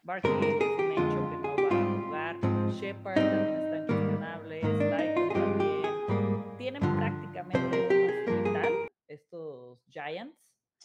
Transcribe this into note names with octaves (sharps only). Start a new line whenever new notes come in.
G2 D3 G#3 C4 A#4
A#4
G#4
G4
F2 D3 G#3 F4
G#4
G4
G#2 G3 C4 F4
G#2 F3 C4
G#2 G3 C4 D#4
G#2 D#3 G3 A#3
G#2 D#3 A#3
D4
D#4
F4
G#4
G2 F3 G#3 C4 G4
G4
G#4
G#2 G3 A#3
G2 D3 F3
C3 F3 C4 C5
A#4
G4
G#4
G2 F3 A#3 A#4
G#4
A#4